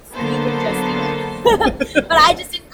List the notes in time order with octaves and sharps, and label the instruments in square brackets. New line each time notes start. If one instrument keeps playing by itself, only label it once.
[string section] D3 F#3 A#3 B3 A4 C5